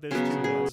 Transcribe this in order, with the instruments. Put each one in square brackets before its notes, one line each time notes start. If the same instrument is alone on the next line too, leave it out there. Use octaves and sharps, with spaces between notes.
[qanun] C#3 F#3 B3 C#4
G#4